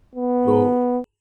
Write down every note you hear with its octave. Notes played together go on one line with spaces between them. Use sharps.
B3